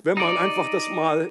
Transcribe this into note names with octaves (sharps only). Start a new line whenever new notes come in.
D#4 D5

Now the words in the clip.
wenn man einfach das mal,